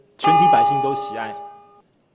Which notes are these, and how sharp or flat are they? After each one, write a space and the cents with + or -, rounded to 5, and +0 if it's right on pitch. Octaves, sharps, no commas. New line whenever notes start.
G#4 -30 D5 +10